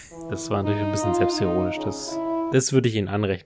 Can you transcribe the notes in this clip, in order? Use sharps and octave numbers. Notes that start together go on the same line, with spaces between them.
E3
D#4
F4
D#4
C#3
E4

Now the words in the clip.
Das war natürlich ein bisschen selbstironisch. Das, das würde ich Ihnen anrechnen.